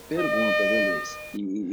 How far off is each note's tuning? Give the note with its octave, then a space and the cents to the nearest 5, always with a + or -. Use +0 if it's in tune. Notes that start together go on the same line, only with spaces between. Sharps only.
D#5 -40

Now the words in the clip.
pergunta, viu, Luiz? E,